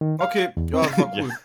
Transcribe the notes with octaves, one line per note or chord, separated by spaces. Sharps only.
D#3
F5
E2
C4
F5